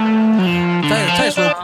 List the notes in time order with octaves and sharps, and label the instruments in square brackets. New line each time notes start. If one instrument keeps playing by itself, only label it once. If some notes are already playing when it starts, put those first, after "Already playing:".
Already playing: [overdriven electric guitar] A3
F#3
F3
D3
D3
F3
D4
D4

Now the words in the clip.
再再说